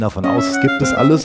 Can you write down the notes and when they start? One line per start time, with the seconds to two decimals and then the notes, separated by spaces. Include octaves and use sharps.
0.24 C#4 D#5
0.38 E5
0.53 F#5
0.67 F5
0.82 C4 F5
0.97 C4 E5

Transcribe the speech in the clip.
davon aus, es gibt es alles,